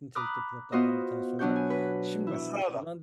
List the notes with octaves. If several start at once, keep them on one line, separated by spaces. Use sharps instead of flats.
A#5 B5 D6 D#6 F6 F#6
B3 F4 F#4 C5 D#5
B2 F#3 D4 F#4 G6
G#5
B4
E4